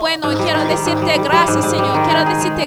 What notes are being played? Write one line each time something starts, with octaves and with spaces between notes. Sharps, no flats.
G#2
G3
D#3
G3
G#2
G3
G3
G3
G#2
G#2
G3
D#3
D#4
G#4
G#3